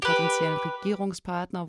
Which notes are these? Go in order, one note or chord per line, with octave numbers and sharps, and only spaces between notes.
G4 B4